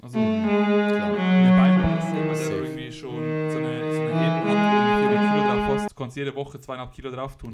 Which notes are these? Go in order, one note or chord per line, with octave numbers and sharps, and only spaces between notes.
A3
G#3
F#3
E3
D#3
D#3
D#3
E3
G#3
G#3